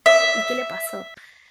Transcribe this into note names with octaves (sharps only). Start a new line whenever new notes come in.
E5